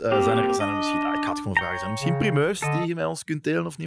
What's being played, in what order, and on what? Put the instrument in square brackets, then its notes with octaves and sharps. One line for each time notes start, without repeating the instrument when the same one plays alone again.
[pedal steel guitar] A#3 C4 F5 [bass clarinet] G4
[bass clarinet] D4 [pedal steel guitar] D#5
[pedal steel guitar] C#5 G5 A#5
[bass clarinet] C#3
[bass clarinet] D3 [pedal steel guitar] A4 D#5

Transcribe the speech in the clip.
Eh, zijn, er, zijn er misschien, ah, ik ga het gewoon vragen, zijn er misschien primeurs die je met ons kunt delen of niet?